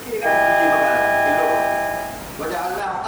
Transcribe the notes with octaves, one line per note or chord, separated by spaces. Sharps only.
E4 G4 D#5 G5 G#5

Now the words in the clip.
كي نكفي مقالة؟ اللغة. وجعلناه